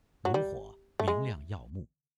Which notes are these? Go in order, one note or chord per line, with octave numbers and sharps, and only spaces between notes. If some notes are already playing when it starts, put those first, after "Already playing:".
F#3
G3
A3
G#3